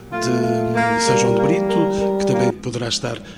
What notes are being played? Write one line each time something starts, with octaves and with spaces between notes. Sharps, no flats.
A3 F4
F4
A#3
G3 A#4
A#3
A#4
A#4
A#3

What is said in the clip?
de hum, São João de Brito, que também poderá estar